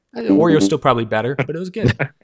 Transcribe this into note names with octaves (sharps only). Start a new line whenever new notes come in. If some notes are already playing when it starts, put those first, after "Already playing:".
G2
A2
G2
G2